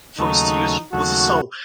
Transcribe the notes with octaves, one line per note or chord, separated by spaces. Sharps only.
D#2 C#3 F#3 A3 D#4
D#2 C#3 F#3 A3 F#4